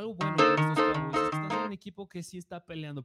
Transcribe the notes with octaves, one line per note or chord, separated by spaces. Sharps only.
D#3
A#3 D#4 A4 C5
D#3
A#3 D#4 A4 C5
D#3
A#3 D#4 A4 C5
D#3
A#3 D#4 A4 C5